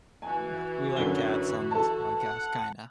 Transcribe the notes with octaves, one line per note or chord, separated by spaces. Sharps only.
E3 F#4 G#5
F#2 D3 G7
A4 A5
F#5